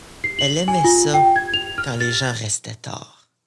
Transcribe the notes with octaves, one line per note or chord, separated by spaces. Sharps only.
C7
F#7
G#5
F4
G5
G#6
F7
F6
A6